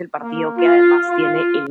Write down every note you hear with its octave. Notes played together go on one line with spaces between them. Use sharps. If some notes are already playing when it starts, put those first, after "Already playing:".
A#3
F4
F4